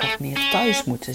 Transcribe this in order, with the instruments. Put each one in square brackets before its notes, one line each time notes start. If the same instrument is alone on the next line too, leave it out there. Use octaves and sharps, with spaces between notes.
[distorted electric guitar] A3
C#4